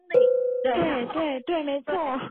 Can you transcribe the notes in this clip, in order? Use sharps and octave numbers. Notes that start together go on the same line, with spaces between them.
B4 C5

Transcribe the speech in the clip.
里。对对对对，没错。